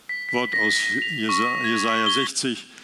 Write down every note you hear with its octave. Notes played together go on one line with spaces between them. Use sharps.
B6
B6
A#6
A#6
F7
C#6
G#6
B6
G7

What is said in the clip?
Wort aus Jesaja 60,